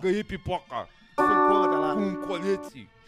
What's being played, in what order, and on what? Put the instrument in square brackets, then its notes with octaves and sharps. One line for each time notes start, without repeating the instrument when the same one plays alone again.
[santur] D4 F#4